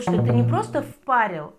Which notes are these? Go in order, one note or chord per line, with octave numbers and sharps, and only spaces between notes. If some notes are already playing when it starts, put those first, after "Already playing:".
F3
A#2
A#2